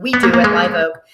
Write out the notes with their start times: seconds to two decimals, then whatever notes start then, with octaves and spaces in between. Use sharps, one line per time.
0.13 B3
0.23 A#3
0.34 A#3
0.44 G#3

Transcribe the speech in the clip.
We do at Live Oak,